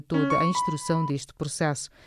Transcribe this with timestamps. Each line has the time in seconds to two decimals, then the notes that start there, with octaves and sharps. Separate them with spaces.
0.14 C#4
0.30 C#6
0.55 B5